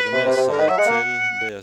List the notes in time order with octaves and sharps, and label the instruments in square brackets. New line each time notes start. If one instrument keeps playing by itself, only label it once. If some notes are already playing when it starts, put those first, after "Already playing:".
Already playing: [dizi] B4
[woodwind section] C3
C3
C3
[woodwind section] D3 [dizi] A#4
[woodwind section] D#3 [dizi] B4
[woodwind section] F#3 [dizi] E5
[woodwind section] G#3 [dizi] F#5
[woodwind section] A#3